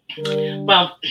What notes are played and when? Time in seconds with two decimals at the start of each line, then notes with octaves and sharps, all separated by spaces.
0.17 D3 G3 A#4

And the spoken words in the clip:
Well,